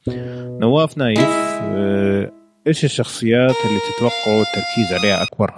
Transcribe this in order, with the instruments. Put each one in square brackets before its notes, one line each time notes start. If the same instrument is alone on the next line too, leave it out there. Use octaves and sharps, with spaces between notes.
[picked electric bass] B2
[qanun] G#3 E4 E5
[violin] A#4
F5
D#6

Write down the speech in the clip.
نواف نايف آه، إيش الشخصيات اللي تتوقعوا التركيز عليها أكبر